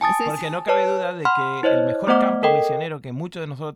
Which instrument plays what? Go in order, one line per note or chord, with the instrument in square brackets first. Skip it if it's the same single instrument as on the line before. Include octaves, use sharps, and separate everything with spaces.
[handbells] G#5 A5 D#6 A6
B4 C#5 A5
F#5 B5 C6 F6
E4 C5 C#5 D#5
A3 B3 C5 D#5 F#5 D6
A4 A#4 D#5 G5